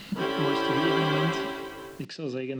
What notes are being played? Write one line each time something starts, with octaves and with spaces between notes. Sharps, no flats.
D3 C#4 E4 G4 C5 B5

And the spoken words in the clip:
ja, mooiste wielermoment. Ik zou zeggen...